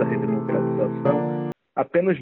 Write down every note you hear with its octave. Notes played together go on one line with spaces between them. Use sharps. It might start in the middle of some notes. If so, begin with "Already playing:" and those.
Already playing: C3 E3 A3
G#4
G#4
C3 E3 A3 G4
D3 F3 A#3 D4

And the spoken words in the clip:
a redemocratização, apenas